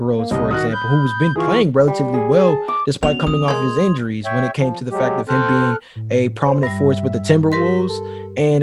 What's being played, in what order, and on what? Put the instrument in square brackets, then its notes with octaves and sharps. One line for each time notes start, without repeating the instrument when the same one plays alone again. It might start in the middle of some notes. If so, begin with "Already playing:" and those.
[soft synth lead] A#3
[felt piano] C2 [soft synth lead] D#5
[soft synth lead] D#3 [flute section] F#4 D#5 F#5 [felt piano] D#6 F6 F#6
[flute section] B5 [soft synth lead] G6
[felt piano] E3 [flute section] F4 C#6 [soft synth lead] G#4
[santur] G3
G#4
G#4
A5
D6
[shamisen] F#3 [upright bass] B3 C#4 [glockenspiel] F7
[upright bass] E3 C4 [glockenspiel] D#6
[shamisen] G#3 A#3 [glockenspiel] C6 G#6
[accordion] C#5 E5 G5
F3
F#3 G#3 G4
[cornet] C4 [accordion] A4 F6 F#6
[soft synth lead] A2
C5
[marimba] G2 G3 [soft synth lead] E5
[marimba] G4 A#4 C6 [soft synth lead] B6
[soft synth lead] A4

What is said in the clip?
Rose, for example, who has been playing relatively well despite coming off of his injuries when it came to the fact of him being a prominent force with the Timberwolves and